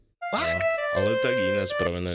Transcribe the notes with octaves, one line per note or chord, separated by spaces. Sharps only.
F5
E5
E5
D5
C5
D5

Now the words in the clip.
No, ale tak iné spravené.